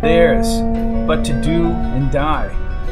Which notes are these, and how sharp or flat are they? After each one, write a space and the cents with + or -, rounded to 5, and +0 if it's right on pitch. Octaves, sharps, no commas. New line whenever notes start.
A#3 -40